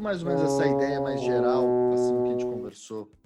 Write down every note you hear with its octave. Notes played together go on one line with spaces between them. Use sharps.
C#3
C#3
B2